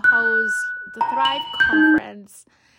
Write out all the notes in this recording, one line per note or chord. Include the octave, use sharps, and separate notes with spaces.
F#6
A#5
F#7
G6
D#4